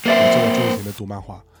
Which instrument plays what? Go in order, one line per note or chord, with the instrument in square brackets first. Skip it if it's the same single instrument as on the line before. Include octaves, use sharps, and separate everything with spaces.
[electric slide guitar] A#3 C4 C5 [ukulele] B4 D5 E5